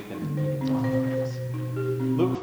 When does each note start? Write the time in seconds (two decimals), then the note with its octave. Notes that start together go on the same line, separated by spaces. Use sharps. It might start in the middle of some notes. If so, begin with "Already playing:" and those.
0.15 D#4
0.22 D3
0.37 C5
0.53 C#3
0.61 C4
0.75 A#2
0.84 B2 C5
1.07 C5
1.31 C5
1.54 D#4
1.76 G4
2.00 C4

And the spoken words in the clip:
can, we can talk about this. Luke